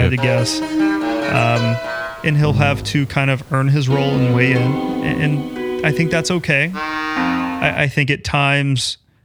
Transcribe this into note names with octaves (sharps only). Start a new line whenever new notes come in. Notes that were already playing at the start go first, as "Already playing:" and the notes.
C3
D#4
D#4
G3
A2
C#3
E5
B4
A#2
G#1
F2 B3 F4 A#5
F2 B2 F#4
D#3 G4 C6 C#6
F#4 B4
D#3
F2